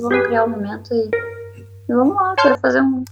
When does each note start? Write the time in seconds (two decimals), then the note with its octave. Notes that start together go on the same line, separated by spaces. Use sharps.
0.11 G4 G#4 B4
1.13 A#4
2.38 C#5 A5 C6 F6 G6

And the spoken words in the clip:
Exato. Vamos criar um momento e, e, vamos lá, quero fazer um.